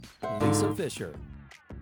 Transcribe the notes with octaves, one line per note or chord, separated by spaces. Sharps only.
C5 E5 F#5
G#2 D3 F4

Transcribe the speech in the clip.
Lisa Fischer.